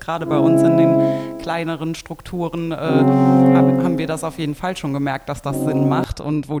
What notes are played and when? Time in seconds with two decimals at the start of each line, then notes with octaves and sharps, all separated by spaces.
0.25 C#3 G#3 C4 E4
2.86 C#3 F#3 C4
5.45 C#3 F#3 C4 D#4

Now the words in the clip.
Gerade bei uns in den kleineren Strukturen äh, hab, haben wir das auf jeden Fall schon gemerkt, dass das Sinn macht und wo